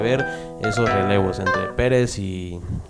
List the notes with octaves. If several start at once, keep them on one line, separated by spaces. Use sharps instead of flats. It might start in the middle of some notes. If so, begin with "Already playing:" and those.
Already playing: E3 B3
G5
F5
F5
B2 B3 E5
C5
D5